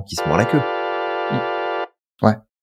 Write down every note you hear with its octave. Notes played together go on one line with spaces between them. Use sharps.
F4 G4 A4 B4 D5 F5